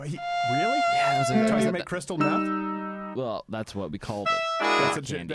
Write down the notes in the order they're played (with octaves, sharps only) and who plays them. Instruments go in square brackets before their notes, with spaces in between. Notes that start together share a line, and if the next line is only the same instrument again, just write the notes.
[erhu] F5
[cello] A3
[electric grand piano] G3 D#4 E6 E7
[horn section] E5
G#3 A#3 D4 E4 F#4 G#4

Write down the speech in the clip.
Really? Yeah, that was a. that Tell was you a- make crystal meth? well, that's what we called it. That's, a, candy.